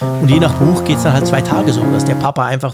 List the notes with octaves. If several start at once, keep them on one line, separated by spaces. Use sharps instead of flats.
C3
F2
F3
A#2
F3
G#2
C#3